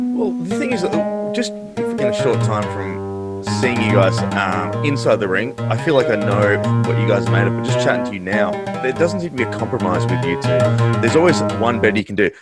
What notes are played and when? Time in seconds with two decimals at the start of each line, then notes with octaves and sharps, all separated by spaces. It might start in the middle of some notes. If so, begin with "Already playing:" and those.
Already playing: B3
0.51 A#3
0.71 G3
0.93 G#3
1.77 A#3
1.98 G#3
2.19 C#3
2.33 A#2
2.41 G#2
2.62 G2
3.47 G#2
3.63 G2
3.76 G#2
3.89 A#2
4.03 A#2
4.17 G2
4.31 G2
4.52 G#2
4.73 A#2
5.58 A#2
5.78 C#3
6.00 D#3
6.21 A#2
6.31 G2
6.42 G#2
6.64 A#2
6.84 A#2
7.26 A#2
7.68 B2
8.33 G#3
8.53 G3
8.67 G3
8.74 E3
8.96 G#2
9.38 G#2
9.59 G2
9.80 G#2
9.94 A#2
10.09 B2
10.23 C#3
10.44 B2
10.60 G#2
10.64 A#2
10.78 A#2
10.93 G#2
11.07 G2
11.29 G#2
11.49 G2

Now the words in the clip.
Well, the thing is, uh, just in a short time from seeing you guys um, inside the ring, I feel like I know what you guys are made of. But just chatting to you now, there doesn't seem to be a compromise with you two. There's always one better you can do.